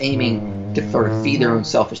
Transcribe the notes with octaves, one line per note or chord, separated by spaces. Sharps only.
A2
G#2
G2
G#2
A2
D#3